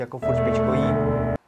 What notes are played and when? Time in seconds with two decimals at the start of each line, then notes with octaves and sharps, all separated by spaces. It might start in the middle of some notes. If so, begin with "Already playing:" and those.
0.22 E1 E5
0.38 A3
0.52 A3
0.68 D3
0.83 D2
0.98 E1
1.13 D3